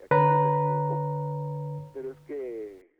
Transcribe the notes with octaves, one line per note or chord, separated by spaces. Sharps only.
D3 B4 C#5 A#5